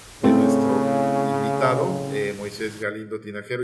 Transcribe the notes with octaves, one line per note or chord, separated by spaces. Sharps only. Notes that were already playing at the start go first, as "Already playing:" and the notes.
A2 C#3 A3 C4